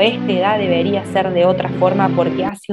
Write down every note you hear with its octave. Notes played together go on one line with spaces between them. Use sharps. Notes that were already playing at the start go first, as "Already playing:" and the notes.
Already playing: B2 F#3 B3 D4
G#2 E3 A3 C4
E2 C#3 F#3
C3 E3 A3 C4 F4
G2 D#3 G3 C4 D#4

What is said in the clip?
esta edad debería ser de otra forma porque hace